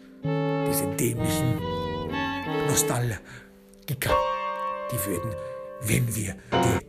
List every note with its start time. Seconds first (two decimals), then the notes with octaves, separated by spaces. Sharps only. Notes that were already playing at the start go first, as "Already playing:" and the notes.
0.24 D#3 C#4 A4
1.17 F#1 D#3 F3 D#4
1.61 D#2 B4
2.10 C#4 A5
2.46 D#3 C#4 A4
4.09 C5 D5 A#5 C#6
6.52 F1 F#2 C4 F4 F#4 F#7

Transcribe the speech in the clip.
Diese dämlichen Nostalgiker, die würden, wenn wir die